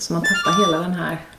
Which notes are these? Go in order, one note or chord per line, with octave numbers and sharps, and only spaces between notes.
A6
F6
D6